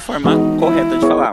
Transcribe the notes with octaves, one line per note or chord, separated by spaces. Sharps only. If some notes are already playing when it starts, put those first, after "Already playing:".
E3 G#3 B3 D#4 F#4
E4
B3 E4 G#4 C#5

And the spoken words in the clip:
forma correta de falar,